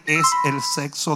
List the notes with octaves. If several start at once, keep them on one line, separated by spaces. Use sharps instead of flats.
A#6
E6
C6
B5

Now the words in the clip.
es el sexo